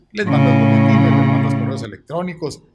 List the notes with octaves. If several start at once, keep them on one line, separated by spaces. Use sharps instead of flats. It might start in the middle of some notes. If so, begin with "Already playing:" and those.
A2 C#3